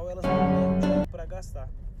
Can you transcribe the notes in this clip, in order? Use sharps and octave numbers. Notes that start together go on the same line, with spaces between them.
F#2 D3 G3 C#4
D4